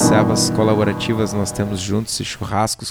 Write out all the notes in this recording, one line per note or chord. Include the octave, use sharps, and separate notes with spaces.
G2 B2 D#3 E3